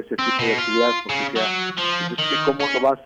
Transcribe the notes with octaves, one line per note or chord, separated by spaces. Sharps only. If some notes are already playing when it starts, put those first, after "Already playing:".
C4
B2
F4
C#3
F#3
F3
D#3
C#4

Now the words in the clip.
ese tipo de actividades, porque decía, pues es que cómo lo vas